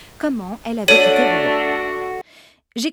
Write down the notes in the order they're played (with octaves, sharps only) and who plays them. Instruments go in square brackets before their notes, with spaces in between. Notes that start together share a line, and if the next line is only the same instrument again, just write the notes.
[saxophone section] A3 D4 [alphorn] F#4 [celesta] A4 [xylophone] C#5 D#7 F#7